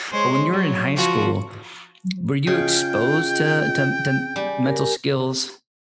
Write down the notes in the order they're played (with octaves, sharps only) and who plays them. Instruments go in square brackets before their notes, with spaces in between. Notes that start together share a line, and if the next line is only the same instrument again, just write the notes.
[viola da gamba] G#3 C5 C#5
F#3
F3 F#4
[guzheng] C#3 [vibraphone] F4 G#4 D#5 [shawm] G5
[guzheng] G3 [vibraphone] G#5
[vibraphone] G4 A#4 G#5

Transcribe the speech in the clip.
But when you were in high school were you exposed to to, to mental skills?